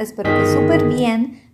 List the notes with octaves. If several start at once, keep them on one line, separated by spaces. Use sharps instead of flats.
G1 D#3 G#4 D#5 B6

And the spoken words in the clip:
Espero que súper bien.